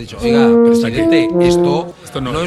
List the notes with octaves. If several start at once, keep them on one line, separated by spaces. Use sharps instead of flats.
A#3
E4
F3